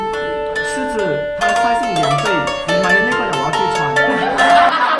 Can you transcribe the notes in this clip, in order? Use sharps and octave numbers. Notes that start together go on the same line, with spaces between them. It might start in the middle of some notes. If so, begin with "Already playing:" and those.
Already playing: A4
D4
D4
D4
F4 A#4
C#5
A#4
A4
F5
E5
D5
C#5
D4 A#4
C#5
A4 D5
C#5
D5
F4 A#4
A4
A4 A#4
C#5
C#4 D5
F4 E5
F5